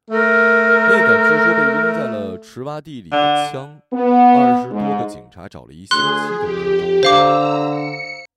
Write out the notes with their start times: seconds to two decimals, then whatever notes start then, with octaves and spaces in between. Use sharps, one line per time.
0.10 A3 A#4
3.12 D3
3.93 B3
4.71 G#2
5.91 D2 G#4 C6 F#6
6.39 F2 G4
7.03 D3 C5 F5 A#5 D6 E6
7.70 C#7